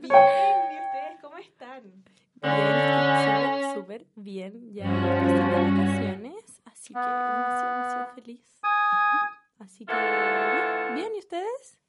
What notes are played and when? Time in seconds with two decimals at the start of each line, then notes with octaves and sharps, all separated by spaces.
0.10 C#5 G5
2.44 D3 C#4
4.79 G2 F3 C#4 F#4
6.95 B3
8.64 G#5 D#6
9.88 D2 E3 F4 A4 E5 F#5